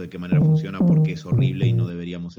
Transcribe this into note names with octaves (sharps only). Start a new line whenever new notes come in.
D3
D#3
F3
D#3
A#2
C3
A#2